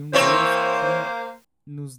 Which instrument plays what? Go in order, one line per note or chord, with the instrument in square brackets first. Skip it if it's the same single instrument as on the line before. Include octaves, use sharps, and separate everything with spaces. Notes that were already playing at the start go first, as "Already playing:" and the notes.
[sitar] E3 C4 C#5 [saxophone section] A#3 C5